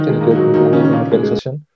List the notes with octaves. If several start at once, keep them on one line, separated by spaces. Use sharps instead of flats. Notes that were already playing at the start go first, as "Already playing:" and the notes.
Already playing: D#3 D#4
G#3
A#2 A#3
D#4
F#3 F#4
D#3 D#4
C#3 C#4
C#4
A#2 A#3
G#3
G#3